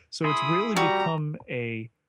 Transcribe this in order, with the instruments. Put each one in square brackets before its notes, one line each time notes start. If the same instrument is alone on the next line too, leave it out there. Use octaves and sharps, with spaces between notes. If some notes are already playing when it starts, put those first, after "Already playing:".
[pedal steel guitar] E4 G#4 C6 [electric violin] B5 D#6
[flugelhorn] G3 [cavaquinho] F#4 [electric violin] A#5